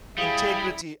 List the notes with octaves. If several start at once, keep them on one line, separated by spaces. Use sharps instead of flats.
G3 E4 G#4 F5 D#6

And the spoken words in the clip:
integrity.